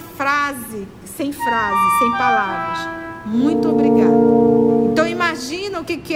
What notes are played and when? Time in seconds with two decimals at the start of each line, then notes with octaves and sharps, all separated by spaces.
1.40 A#5
1.70 D6
2.14 G5
2.48 E4
3.33 A#2 D3 A#3